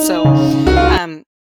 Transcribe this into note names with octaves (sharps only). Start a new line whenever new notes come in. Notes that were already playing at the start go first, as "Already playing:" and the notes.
Already playing: D#4
C#3
C#2 F#4
F4